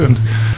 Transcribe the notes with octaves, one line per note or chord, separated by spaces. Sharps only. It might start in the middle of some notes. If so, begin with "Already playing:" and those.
A2